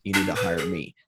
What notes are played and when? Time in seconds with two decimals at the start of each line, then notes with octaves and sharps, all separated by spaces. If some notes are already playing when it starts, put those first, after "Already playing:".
0.14 D4
0.35 B4
0.57 G#4